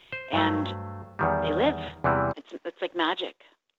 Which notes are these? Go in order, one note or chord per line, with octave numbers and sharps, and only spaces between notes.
C5
G2 F#3 A3
E2 D#3 G3
E2 C3 E3 G3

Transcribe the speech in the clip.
And they live. It's, it's like magic